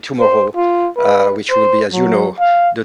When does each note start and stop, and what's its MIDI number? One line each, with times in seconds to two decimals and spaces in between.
0.20 0.46 72
0.57 0.90 65
0.97 1.34 71
1.51 1.81 72
1.93 2.29 54
2.40 2.70 77